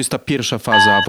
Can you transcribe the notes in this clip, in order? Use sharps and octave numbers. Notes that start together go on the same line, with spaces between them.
A5 G#6 F#7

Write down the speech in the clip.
jest ta pierwsza faza w